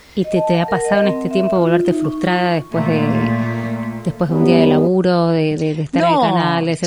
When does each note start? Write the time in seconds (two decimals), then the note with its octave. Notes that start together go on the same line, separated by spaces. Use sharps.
0.24 D#5
0.36 A5
0.54 F#5
0.68 A#4
0.85 D#5
1.04 C4
1.31 E5
1.56 F4
1.85 D#4
2.04 C#6
2.23 F4
2.71 A#2 A3
4.28 F#2 G3 B3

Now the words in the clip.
¿Y te, te ha pasado en este tiempo volverte frustrada después de después de un día de laburo, de, de- de estar en el canal, de se